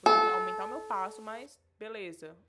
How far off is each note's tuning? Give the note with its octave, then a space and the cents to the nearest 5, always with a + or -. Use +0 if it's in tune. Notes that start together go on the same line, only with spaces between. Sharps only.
A4 -25